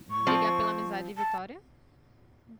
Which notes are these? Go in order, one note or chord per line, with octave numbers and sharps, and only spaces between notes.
C#6
F3 C4
A5